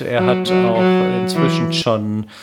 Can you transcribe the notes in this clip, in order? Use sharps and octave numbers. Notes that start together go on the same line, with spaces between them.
F#3
F#3
F#3
E3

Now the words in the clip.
Er hat auch inzwischen schon